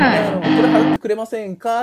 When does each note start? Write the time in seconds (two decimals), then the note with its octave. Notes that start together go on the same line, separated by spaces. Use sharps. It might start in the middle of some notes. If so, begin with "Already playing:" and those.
Already playing: F3 A3 D4 G4
0.44 D#3 A3 C4 D#4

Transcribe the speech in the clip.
はいであの、これ払ってくれませんか？